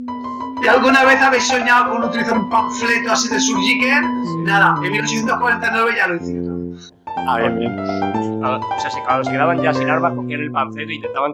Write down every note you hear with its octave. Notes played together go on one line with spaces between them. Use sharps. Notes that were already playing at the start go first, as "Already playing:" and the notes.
Already playing: B3
B5
C6
C4 B5
B5
G5
F5
B5
A5
B3 B5
G5
F5
C5
D5
A5
B5
C6
B5
B5
C4 A5
B5
B3 C6
B5
E3 C6
B5
D3 B5
A5
B5
F2 C6
A5
F5
G5
F2
A5
F2 G5
F5
G2 F5
E5
F5
G5
A2 A5
A5
B5
G5
A5
B5
C3 G5
F5
D5
C5
B2
A2
B4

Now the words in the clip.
Si alguna vez habéis soñado con utilizar un panfleto así de Surgiken, Sí. nada, en 1849 ya lo hicieron. Ah, bien, bien. Claro, o sea, si cuando se quedaban ya sin armas, cogían el panfleto e intentaban